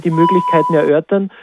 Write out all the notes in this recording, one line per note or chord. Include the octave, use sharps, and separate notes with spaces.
B5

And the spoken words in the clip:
die Möglichkeiten erörtern,